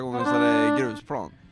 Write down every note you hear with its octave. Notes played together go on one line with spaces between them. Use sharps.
B3
C5
D4